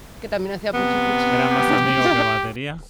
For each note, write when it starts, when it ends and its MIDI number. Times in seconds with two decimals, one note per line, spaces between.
0.73 1.92 48
0.73 1.92 59
1.51 2.49 67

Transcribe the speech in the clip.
que también hacía puchi puchi. Era más amigo que batería.